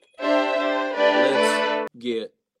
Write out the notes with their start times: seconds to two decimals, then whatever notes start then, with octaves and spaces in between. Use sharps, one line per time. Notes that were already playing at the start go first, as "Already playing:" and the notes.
0.20 D4 G4 C5 E5
0.57 D4 G4 C5
0.94 A3 D4 G4 B4 D5
1.32 A3 D4 A4 B4 D5